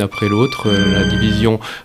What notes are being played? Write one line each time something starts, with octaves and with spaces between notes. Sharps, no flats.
D6
C2 F#3 G#3 G6